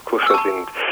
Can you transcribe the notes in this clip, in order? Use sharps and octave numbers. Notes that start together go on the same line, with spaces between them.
G#5 A5 B5 C#6 E6